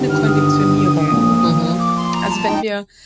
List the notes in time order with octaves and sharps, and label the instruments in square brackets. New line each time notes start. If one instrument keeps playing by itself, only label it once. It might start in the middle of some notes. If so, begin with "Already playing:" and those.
Already playing: [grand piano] G1 G2 D#3 G3
[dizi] F6
D#6
[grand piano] A#2 F3 A#3
[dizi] D6
C6
A#5
A5
[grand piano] D#4 [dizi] G5